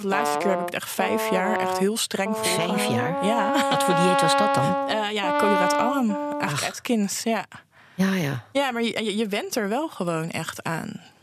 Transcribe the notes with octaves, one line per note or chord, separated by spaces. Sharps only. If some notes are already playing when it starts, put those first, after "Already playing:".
D3
F3
A3
F#3
A3
B3
C#4
D4
D4